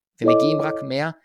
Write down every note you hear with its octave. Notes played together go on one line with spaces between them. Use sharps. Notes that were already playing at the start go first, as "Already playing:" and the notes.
E4 A4 C#5 D#5 D6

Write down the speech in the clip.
ומגיעים רק 100,